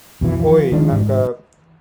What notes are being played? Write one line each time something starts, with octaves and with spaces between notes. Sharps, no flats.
F2 B2 E3
F3
D#3 F3 G#3 D4
G#2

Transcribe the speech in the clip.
多い、なんか、